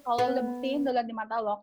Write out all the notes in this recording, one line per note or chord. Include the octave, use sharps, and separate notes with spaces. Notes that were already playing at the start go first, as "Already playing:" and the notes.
B3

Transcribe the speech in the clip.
Kalau lo udah buktiin, lo lihat di mata lo.